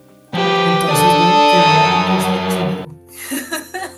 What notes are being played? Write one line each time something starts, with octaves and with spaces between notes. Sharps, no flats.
F3 G4 B4
A4 D5 A5 D#6
F#2